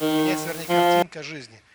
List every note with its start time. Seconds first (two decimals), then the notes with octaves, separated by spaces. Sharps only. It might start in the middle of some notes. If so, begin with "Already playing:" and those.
Already playing: D#3
0.69 F3